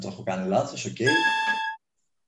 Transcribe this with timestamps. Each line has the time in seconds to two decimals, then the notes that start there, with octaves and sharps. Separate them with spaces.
1.06 A5 G#6